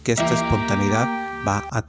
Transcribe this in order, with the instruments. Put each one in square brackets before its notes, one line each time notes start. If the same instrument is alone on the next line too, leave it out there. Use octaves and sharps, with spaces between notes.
[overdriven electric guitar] A#3 [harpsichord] E4 E5 [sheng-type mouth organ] G4 G5 [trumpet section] A#5 D6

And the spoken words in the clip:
que esta espontaneidad va a